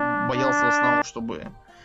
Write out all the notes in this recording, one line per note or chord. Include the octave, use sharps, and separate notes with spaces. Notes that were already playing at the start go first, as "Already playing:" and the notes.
Already playing: D4
D4